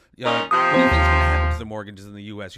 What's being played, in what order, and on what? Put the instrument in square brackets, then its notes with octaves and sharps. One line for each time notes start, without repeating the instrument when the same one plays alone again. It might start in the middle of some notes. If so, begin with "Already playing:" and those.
[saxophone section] A#2 C#4 D#4
[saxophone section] C3 F3 [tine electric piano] D#6
[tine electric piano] B3 C4 C5
D#2